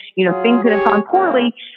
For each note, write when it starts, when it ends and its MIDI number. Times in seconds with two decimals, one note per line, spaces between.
0.25 0.58 54
0.25 0.58 65
0.25 0.58 68
0.63 0.98 67
0.63 0.98 68
0.63 0.98 73
1.11 1.44 46
1.11 1.44 49
1.11 1.44 54
1.11 1.44 56
1.11 1.44 58
1.11 1.44 60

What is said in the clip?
you know, things that have gone poorly